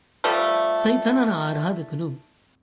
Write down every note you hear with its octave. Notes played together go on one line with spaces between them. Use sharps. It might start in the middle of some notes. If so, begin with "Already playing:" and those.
F3 G3 A3 A4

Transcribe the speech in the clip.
ಸೈತಾನನ ಆರಾಧಕನು